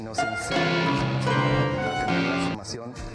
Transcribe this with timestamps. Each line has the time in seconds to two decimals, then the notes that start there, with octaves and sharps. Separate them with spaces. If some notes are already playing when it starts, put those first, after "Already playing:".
0.18 F5
0.52 G1 F#2 E3 F#3 G#3 F4 B4 C#5
0.86 C2 C#3
1.26 D3 F3 A#3 B4 C5
1.78 B1 C4 F#5
2.08 F2 F3 C#4 D4 F4 G4